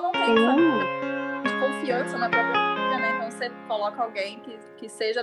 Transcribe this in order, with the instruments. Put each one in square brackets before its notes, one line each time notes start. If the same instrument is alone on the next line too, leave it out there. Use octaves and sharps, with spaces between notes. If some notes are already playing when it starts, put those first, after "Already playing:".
Already playing: [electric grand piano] F4
[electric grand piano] C#4 [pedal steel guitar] A#4
[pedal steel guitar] C#5
[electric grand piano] C#3 [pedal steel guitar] C5
[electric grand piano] C#4
[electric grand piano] G#3 [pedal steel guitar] C#5
[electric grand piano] F3
[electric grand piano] C#4 [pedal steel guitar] A#4
[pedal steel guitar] G#4
[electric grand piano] G#3 [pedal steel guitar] C5
[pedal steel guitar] C5